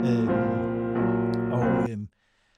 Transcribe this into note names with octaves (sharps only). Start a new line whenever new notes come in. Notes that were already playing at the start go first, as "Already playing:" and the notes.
Already playing: A#1 A#2 F#3
C2 A#2 F3 C4
A#1 A#2 F#3
C2 A#2 F#3 C4